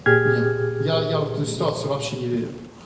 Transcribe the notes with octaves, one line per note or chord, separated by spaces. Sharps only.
A#2 G4 G#4 F6 G#6